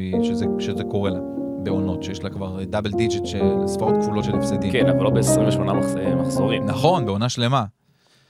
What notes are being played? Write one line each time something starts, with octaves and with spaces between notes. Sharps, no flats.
D#2 A#3 A#4
F3 G3 G4
F3 A#3 F4
F3 C#4
F3 C#4
D#3 A#3 D#4
F2
D#3
F2
F2 F3 F4
F2
G3 G4
F2
D#3 G#3 G#4
C2
C#4 C#5
C3
C3 C#4 C#5
C2
D#4 D#5
C2
G3 C#4 C#5
C#3 C4 C5
C#3 C4 C5
C#3
F4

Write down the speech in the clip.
שזה, שזה קורה לה, בעונות, שיש לה כבר דאבל דיג'ט של ספרות כפולות של הפסדים. כן, אבל לא ב-28 מחזורים. נכון, בעונה שלמה.